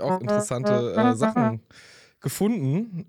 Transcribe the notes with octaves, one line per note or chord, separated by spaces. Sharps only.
F#3
G#3
G#3
A3
B3
A3
B3
A3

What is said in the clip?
auch interessante äh, Sachen gefunden